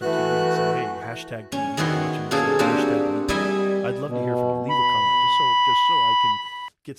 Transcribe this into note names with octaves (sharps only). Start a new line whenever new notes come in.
E3 A3 F#4 B4 F#6
C#4
D#3 B3 E4 F#4 C6
B2 A#3 C#4 G#4 A4
A#3 C4 D4 F#4 G4
G3 E4 D#5 E5 G#5
B2
B5